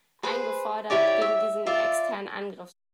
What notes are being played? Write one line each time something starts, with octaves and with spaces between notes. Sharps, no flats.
G#4 B4 C5
E4 G4 C#5 D5
E5
F4 D5 E5